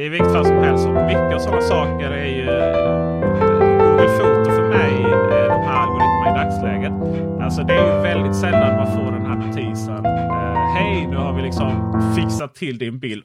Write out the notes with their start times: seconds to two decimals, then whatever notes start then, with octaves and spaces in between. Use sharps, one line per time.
0.19 F2 A4
0.45 G4
0.57 F2
0.95 E2 E5
1.14 C5
1.33 E2
1.52 A#4
1.71 E2 C5
2.09 E2
2.47 E3 D5
2.60 E5
2.74 D5
2.85 E2
3.22 G2 C5
3.41 A4
3.60 G2 G4
3.79 A4
3.98 A2 C5
4.24 A4
4.36 A2
4.49 A4
4.74 G2 A#4
5.04 A#4
5.12 G2 C5
5.31 D5
5.50 E3 A5
5.75 C6
5.88 E2
6.00 A5
6.26 G2 F5
6.63 G2
7.01 E3
7.39 E2
7.69 C5
7.77 G2 D5
8.15 G2
8.53 A2 E5
8.91 A2
9.29 A2
9.66 A2
10.05 E2 F5
10.30 C6
10.42 E2
10.55 A#5
10.80 F2
11.18 F2
11.56 A2
11.94 A2